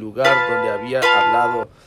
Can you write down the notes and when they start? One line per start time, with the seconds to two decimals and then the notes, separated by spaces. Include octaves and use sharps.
0.25 F4 B4 F5 A5
1.02 F4 B4 F5 A5